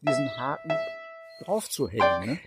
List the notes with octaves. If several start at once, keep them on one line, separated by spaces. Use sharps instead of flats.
E5
E5
D5 G5 C6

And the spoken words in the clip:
diesen Haken drauf zu hängen. Ne?